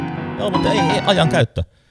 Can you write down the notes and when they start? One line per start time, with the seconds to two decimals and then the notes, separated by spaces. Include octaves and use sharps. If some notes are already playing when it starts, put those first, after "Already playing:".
Already playing: G1 F#2 C#3 E3 F#5 G5
0.17 G1
0.53 F#2 C#3 E3 B5
0.66 A#5
0.78 G5
0.89 C#2 F#5
1.25 B2